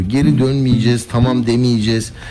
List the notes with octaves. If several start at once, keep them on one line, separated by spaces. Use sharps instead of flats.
C3 E3 A3 D4
B2 A3 C4
B2 B3 D4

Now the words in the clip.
Geri dönmeyeceğiz, tamam demeyeceğiz.